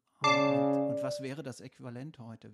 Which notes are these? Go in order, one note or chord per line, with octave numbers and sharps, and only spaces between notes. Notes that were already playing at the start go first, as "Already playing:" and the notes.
C#3 D5 A5 D6 C7